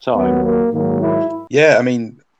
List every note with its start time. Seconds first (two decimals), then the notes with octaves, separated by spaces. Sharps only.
0.15 D#2 D#3 F#3 B3
0.43 A#3
0.72 G#2 D#3 F#3 A#3
1.01 E4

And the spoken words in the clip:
time. Yeah, I mean,